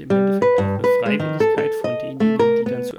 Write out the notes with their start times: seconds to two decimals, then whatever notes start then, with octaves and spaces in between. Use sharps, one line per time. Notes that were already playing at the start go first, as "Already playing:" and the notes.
0.10 G3
0.42 B4
0.58 G2
0.84 B4
1.06 G#3
1.20 D#3
1.40 A4
1.58 A4
1.84 D#5
2.20 A3
2.39 A#4
2.66 B3